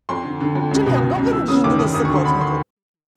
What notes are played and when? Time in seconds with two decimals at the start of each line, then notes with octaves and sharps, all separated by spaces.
0.09 F2 C6
0.24 D3
0.41 D3
0.55 F2
0.71 C#2
0.86 B2
1.02 B2
1.17 C#2
1.32 E3 E6
1.48 C#3 D#6
1.64 D#2 D6
1.79 D#2 D#6
1.95 D2 D#6
2.05 C#6
2.10 D3
2.15 C6
2.25 D3 B5
2.41 C6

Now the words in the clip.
这两个问题你得思考清楚。